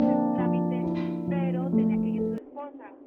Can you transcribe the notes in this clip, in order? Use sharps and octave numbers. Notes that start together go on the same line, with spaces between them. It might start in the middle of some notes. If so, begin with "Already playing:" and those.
Already playing: F3 A#3 C4 D4
F3
E4
F3
A3
A4